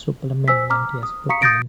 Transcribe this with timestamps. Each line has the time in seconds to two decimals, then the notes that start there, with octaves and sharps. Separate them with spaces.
0.48 C5 G#5 E6 B6
0.70 A#5 D6 F6
1.03 D#6
1.29 F5 A#5 C#6 D#6 B6 C#7
1.42 D#6 G6 A6 A#6 D7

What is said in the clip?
suplemen yang dia sebut dengan